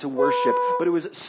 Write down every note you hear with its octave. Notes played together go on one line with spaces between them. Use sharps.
B4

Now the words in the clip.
to worship. But it was